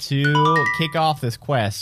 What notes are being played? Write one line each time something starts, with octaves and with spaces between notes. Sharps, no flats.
F#6
B5
D6
A#6
B6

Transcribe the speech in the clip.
to kick off this quest.